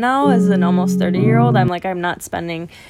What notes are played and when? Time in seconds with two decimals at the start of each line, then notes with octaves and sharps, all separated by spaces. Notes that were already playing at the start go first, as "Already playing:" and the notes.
0.22 C#3 F#3 C#4 G#4
1.16 C3 D#3 A#3 D#4 F#4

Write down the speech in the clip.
now as an almost 30 year old. I'm like, I'm not spending